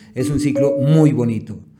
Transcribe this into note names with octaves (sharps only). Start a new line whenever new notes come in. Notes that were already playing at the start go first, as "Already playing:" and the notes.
D4
C#5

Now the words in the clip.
es un ciclo muy bonito.